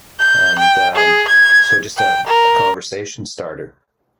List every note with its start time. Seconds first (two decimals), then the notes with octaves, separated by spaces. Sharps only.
0.19 G6
0.58 G5
0.95 G#4
1.27 G#6
1.97 G5
2.26 A#4